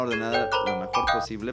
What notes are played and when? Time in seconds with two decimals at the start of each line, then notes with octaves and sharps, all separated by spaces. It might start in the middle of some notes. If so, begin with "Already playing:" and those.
0.11 G#4 G#6 C7 D#7 G7
0.32 A4 C#5 G5 G6
0.52 A#4 C5 A#5 B5 D6 F#6
0.66 C5 F#5 D7
0.93 G5 G#5 B5 D6 D#7
1.07 D#5 F5 G5 D#6 F#6 G6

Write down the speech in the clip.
ordenada lo mejor posible